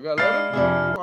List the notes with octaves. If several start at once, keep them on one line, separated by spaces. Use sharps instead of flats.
G#3 E4 D5 F5 F6 A6 C7
F2 C3 D4 E4 G#4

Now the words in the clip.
galera não